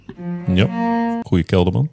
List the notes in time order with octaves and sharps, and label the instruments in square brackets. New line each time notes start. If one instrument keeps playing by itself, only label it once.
[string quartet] F3
F#3
A#3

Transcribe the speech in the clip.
Ja. Goeie kelderman.